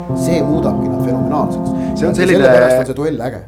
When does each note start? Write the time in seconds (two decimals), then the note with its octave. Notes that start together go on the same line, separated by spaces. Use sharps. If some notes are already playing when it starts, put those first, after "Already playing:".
Already playing: F3
0.09 C3
0.32 F3
0.54 C#2
0.76 C3
0.99 C3
1.21 F3
1.43 F3
1.66 C3
1.88 C#2
2.11 C3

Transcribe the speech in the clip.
see muudabki nad fenomenaalseks. see on selline. sellepärast on see duell äge.